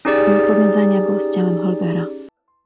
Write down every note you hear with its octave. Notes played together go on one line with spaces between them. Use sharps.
C#4 D#4 G4 G#4 D5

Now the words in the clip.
i powiązania go z ciałem Holgera.